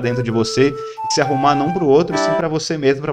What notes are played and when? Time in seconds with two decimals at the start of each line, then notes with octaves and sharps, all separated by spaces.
0.03 B4
0.30 A4
0.97 A5
1.23 G5
2.10 G3 D4 E4